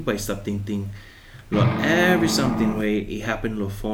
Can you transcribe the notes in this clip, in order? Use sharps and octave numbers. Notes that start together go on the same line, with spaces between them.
F3 A3 D#4 E4